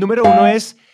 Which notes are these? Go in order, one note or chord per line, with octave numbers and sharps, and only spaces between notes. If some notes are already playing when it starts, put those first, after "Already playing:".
G#3 F5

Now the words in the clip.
número uno es